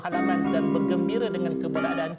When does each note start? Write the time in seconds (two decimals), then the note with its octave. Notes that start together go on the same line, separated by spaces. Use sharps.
0.12 C#2 D#4 F#4
0.44 G3 F4 C#6
1.35 C2
1.75 C#4 D5 D#5